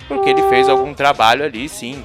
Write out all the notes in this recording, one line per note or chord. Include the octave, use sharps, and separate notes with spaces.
G4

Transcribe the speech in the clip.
porque ele fez algum trabalho ali, sim.